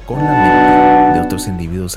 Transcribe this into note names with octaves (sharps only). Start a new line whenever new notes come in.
B1 B2 B3 D4 F#5 A5